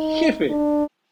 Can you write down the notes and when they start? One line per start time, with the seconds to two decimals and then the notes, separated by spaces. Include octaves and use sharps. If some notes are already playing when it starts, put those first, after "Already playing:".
Already playing: D#4
0.49 D4